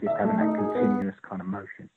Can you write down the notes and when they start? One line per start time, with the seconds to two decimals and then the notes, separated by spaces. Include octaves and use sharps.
0.07 E5
0.25 A3
0.41 D#4
0.58 G#4
0.75 B3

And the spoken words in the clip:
just having that continuous kind of motion.